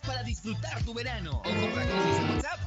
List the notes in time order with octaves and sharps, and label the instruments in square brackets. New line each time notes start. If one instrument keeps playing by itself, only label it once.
[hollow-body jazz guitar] F3 G#3 A3 [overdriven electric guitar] F4
[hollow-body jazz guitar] B3 [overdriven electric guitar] C#5
[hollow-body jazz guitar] F#3 G3 G4 [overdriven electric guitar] G#4 A#4
[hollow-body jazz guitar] C3 E3 G3
[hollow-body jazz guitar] A#2 D#3 [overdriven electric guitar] B3 A4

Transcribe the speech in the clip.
para disfrutar tu verano. O compra con Cinza WhatsApp